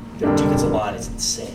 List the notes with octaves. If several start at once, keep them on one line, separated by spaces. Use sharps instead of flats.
F2 D3 G3 A#3 D4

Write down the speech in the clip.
Their defensive line is insane.